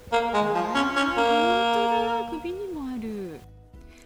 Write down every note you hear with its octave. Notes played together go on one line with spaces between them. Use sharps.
A#3
G#3
F3
C#4
C#4
A#3